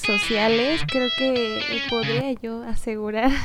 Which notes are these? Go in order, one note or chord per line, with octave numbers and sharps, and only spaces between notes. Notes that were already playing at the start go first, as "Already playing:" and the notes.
G#4
E3
D3
E5
E5
D4
C#4
G5
C#3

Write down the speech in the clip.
sociales, creo que podría yo asegurar